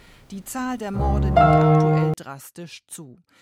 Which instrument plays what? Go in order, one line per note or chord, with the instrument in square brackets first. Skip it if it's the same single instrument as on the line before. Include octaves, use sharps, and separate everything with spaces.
[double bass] C#2
[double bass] D#3 [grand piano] F5 E6